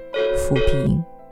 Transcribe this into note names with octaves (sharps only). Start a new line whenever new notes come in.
F#4 A4 C#5
F#4 A4 C#5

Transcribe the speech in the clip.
抚平。